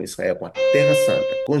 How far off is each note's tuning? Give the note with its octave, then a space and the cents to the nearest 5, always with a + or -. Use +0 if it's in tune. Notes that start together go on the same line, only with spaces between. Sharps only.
C5 +25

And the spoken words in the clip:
Israel, com a Terra Santa, com